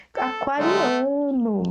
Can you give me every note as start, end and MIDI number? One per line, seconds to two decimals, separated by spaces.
0.16 0.44 69
0.59 0.88 50
0.59 0.88 54
0.59 0.88 56
0.59 1.01 57